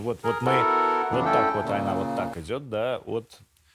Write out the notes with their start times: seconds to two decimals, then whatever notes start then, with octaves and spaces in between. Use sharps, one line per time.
0.24 G#4 A#4
0.45 B3 E4 F#4 A4 A#4
1.11 F2 C#3 E3 F#3 B3 D4
1.25 A3 C#4 E4 A4 G5
1.64 A#2 C#3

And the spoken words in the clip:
Вот, вот мы, вот так вот она вот так идет, да, от,